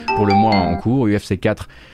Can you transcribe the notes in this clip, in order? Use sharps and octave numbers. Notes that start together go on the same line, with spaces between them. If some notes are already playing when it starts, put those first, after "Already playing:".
Already playing: A#3
G4 A5
G5
G3 F5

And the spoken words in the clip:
Pour le mois en cours, UFC 4.